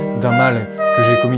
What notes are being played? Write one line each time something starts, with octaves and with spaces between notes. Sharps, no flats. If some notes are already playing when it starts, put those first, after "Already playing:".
Already playing: D#3 G3
F5
D#5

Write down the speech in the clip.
d'un mal que j'ai commis